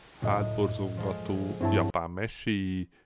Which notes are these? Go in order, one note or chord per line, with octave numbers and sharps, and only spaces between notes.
C#2 F#2 A2 D#5
F3 G#3
G2 F#3 C4 E4 A5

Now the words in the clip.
hátborzongató japán meséi